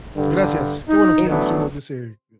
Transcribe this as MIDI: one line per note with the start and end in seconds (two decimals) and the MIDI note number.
0.16 0.75 43
0.16 0.75 50
0.89 1.27 63
1.29 1.65 52
1.29 1.65 54
1.29 1.65 57
1.29 1.65 59
1.29 1.65 62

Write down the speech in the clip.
Gracias. Qué bueno que ya nos fuimos de ese